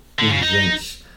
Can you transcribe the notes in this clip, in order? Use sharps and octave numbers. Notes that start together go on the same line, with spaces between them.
D3
C#3
D#4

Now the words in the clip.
urgentes.